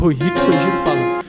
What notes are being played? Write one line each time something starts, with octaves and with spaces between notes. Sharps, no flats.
F4
C#3 C4 C#4 C5
F4 C5 F5
F4 G#4